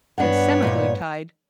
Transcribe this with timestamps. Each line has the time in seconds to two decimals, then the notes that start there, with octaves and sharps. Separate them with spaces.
0.18 G2 B3 D4 C#5 F#5
0.63 A#2 D#4 D5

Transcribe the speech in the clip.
and semaglutide,